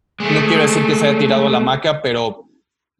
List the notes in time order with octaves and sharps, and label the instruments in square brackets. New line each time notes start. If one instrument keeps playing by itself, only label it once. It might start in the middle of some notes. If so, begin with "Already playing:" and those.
[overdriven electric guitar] G#3 A3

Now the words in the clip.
no quiero decir que se haya tirado a la maca, pero